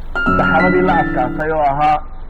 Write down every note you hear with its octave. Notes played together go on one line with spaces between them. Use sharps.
F6
F#2 E6
F6
D3 B6
E3 A6